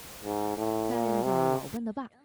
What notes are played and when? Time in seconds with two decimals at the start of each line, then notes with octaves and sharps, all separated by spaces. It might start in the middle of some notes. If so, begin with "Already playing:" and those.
0.24 G#2
0.57 A2
0.91 A#2
1.24 C3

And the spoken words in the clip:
下面呢叫老笨的爸，